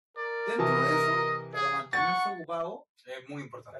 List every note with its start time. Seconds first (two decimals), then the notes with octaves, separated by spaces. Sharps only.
0.17 A#4 D5
0.58 C3 E3 D#5 A5
1.54 G#4
1.93 F#5 C#6 A6